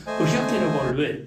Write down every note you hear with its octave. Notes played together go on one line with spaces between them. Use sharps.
A3 C5 D#5 G#5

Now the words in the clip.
pues yo quiero volver,